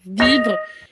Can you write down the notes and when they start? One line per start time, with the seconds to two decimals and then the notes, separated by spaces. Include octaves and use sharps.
0.20 D#5 A#6 F7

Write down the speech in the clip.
Vivre